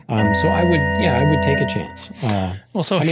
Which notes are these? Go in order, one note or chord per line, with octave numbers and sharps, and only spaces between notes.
F2 G3 B4 E5 A#5 A#6